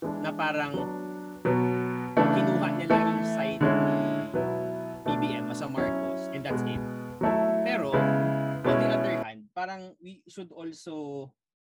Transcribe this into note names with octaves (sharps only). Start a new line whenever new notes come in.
E3 G#3 D4
F#3 B3 D4
B2 F#3 B3
C#3 E3 A3 D4
E3 A3 E4
D3 G#3 C#4 E4
B2 F#3 B3 E4
B2 A3 D4
F#3 C#4 E4
B2 G#3 B3
F#3 A3 E4
C#3 G#3 B3 E4
B2 G#3 C#4 E4